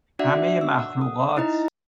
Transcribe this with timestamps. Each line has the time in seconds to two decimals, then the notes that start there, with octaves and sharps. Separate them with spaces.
0.19 D4 F#4 D5 E5 F#5
0.61 E6
0.79 F#5
1.01 D#6
1.37 D#4 E4 D#5 A#5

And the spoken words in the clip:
همه مخلوقات